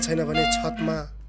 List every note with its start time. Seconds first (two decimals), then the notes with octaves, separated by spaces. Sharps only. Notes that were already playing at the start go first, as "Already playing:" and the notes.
Already playing: A#3
0.35 F5
0.76 A3